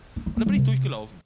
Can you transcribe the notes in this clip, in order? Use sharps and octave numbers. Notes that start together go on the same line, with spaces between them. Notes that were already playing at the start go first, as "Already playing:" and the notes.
D4
D#4
A#3
G3
C3